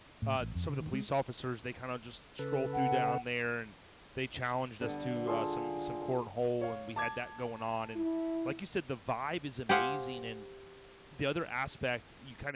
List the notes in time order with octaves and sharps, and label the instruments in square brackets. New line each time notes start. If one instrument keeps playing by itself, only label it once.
[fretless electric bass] A2
A1
F2
C#3
D#3
G#3
[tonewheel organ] C#3 A4 B4
[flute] F#5
[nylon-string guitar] D3 G3 B3
[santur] F4 G#4 A4
[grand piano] C#5 F5
A5 D6 G#6
[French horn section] E4
[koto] G4 G#4 C5 F5 F#5